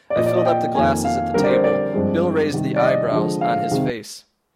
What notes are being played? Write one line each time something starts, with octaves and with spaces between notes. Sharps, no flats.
D5
A#2 F3 A#3 D#5
D5
D#5
G5
F2 D#3 A#3 G#5
F5
D3 G3 C4 A#4
D5
C5
D5
G2 F3 G#3 C4
C3 D#3 G3
D5
D#5
D3 F3 G#3
F5
C3 D#3 G#3 C4